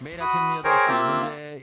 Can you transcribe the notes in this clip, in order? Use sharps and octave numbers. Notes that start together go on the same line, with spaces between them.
F#4 B5 D#6
G#4 A#4 C5 C#5 G5
A#3 C4 F4 G4 E5